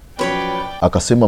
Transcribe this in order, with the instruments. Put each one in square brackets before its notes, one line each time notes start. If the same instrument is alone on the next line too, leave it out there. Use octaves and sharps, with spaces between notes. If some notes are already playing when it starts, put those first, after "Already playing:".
[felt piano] F3 F#3 C#4 [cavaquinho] B4 C#5 B5 [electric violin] D5 G5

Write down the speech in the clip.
Akasema